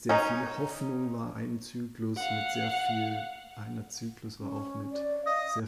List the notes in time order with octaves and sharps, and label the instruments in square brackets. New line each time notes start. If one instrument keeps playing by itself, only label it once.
[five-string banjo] C#4 D#4
[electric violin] F5 F#5
[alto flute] C#4
D5
[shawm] D#5 [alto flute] F5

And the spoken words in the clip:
sehr viel Hoffnung war ein Zyklus, mit sehr viel, einer Zyklus war auch mit sehr